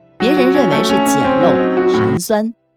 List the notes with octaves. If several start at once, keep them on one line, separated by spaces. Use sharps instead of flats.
F#3
F#4
C#4
A3
C#4
C#4
C4
F#3
D#4
F#4
A2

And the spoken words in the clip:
别人认为是简陋寒酸，